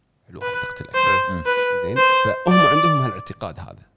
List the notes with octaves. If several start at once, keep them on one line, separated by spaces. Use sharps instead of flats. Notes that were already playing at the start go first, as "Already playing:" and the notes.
B4
C5
B4
C5
D5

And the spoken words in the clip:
حلو هاي تقتل أكثر. إيه. زين. فهم عندهم هالاعتقاد هذا.